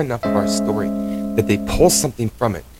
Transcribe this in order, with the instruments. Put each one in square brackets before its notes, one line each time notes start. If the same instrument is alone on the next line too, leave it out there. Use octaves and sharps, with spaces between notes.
[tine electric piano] G#3 C#4 C5 D#5 E5